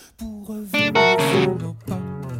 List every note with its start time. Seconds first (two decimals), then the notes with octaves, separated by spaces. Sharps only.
0.74 D4
0.95 F#4 A#4 E5 A5
1.18 D#2 C#3
1.32 F#3 G3